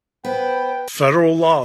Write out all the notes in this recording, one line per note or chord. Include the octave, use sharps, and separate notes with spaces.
B3 B4 C5 G5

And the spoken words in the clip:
Federal law.